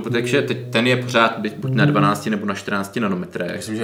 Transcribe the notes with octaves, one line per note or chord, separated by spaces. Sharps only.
B2
C3
D3
D3